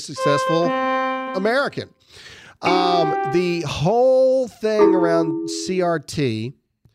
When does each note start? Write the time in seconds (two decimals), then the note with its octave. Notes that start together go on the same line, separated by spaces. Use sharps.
0.18 C5
0.63 C4
2.66 D4 E4 F#4 G4
4.79 E4 G#4